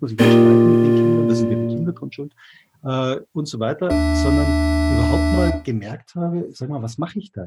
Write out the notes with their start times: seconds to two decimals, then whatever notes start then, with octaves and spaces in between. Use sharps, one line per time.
0.19 A#2 D#4 F4 G4 A#4
3.90 D#2 D4 E5